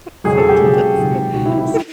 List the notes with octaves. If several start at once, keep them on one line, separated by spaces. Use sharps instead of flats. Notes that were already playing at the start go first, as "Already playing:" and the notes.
F2 C#3 F#3 G#4
A4
G4
F2 C#3 F#3
C#2 C3 D#3 F#3
C#2 C3 D#3 F#3 F#4
E4
E4